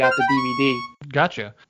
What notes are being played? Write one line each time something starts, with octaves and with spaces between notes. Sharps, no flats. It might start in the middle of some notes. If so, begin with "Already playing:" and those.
C5
F6
G5
B5
C#6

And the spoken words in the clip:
out the DVD. Gotcha.